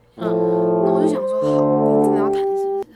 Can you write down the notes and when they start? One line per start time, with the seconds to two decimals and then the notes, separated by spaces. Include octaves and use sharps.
0.19 A2 F3 A3
0.79 G4
1.10 C5
1.41 D2 D3 A3
2.01 G4